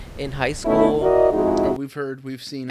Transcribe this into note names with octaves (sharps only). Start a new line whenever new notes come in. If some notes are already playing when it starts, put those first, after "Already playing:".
B2 A3 C#4 D#4 E4
E4 F#4 A#4 D5 D#5
F2 G#3 D#4 E4 F#4 G#4